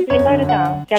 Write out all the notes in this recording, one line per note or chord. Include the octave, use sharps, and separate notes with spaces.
F#2 C#5
D3
D3
F#5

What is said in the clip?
plimbare, da. Chiar